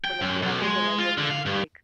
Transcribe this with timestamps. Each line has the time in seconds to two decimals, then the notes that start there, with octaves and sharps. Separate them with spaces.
0.05 G5
0.21 F#2
0.42 B1
0.62 G#3
0.98 F4
1.18 D3
1.30 F5
1.46 G2